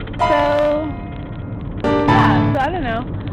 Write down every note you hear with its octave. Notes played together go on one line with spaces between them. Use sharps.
D#5 F5 B5
A#3 D4 G4 A#4
D2 A2 E3 A5 B5 A6